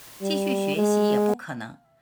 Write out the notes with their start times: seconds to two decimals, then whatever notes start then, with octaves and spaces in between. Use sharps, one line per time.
0.22 G3
0.76 G#3